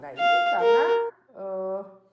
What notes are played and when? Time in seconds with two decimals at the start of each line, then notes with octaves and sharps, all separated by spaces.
0.19 F5
0.61 A#4